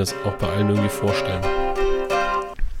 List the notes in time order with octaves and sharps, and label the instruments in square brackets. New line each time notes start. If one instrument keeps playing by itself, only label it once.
[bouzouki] C#3 G3 C4
C#3 G3 C4
C#3 G3 C4
C#3 G3 C4
G3 C4 F4 C5
G3 C4 F4 C5
G3 C4 F4 C5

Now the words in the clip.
das auch bei allen irgendwie vorstellen.